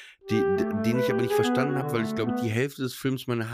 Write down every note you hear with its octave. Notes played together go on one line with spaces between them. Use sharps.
G4
A3
A3
B4
G4
G#4
B3
F#4
D3
A3
B3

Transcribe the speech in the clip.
die, den ich aber nicht verstanden habe, weil ich glaube die Hälfte des Films meine